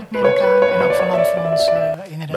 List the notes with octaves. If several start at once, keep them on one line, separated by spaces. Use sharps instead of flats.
B4
C#5
B4
C#5
B4
C#5
D5
C#5
E5
D5
D5
E5
D5
E5
D5
E5